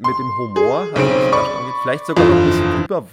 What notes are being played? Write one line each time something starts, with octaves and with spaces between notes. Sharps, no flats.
C6
G#4
B1 C#3 C4 D7
D5 B5 C#6
G1 F2 E3 F4